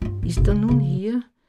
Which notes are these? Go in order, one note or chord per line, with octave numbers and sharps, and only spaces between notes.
G2 F4
A#2
F#1 B1
C#3
C#3 A#3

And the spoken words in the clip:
Ist er nun hier?